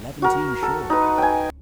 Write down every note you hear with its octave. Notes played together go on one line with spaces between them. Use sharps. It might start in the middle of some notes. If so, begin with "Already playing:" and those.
F#4 A#4
A4
D#4 B4
G5 G#5